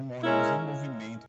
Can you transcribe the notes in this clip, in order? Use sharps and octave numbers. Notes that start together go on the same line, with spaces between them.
G#3 C#4 E4 A#4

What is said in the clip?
um ônibus em movimento